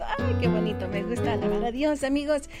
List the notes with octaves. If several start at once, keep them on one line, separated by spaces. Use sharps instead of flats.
F#2 B3
F3
F#2
F3
G#2 B3
D4
B3
F3 G#3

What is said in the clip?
Ay, qué bonito. Me gusta alabar a Dios, amigos.